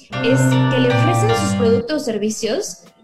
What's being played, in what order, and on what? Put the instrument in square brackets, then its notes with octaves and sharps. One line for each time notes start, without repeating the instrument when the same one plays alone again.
[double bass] C3 [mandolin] D4 F4 C5 F5
[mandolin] D4 A#4 D5
[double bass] A#2 [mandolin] C4 G4 D5
[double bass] G2 [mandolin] F4 A#4 D5 F5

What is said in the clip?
es que le ofrecen sus productos o servicios